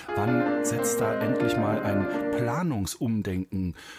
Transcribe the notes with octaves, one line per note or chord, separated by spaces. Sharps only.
F4 G#4
D4 F4
C4
A#3 D4
A#3
C4
A#3
G#3 C4
A#3 D4
D4 F4
D3 G3 C4 D#4
G#3 C4
D4 F4
D4 F4
A#3 D4
A#3 D4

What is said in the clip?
Wann setzt da endlich mal ein Planungsumdenken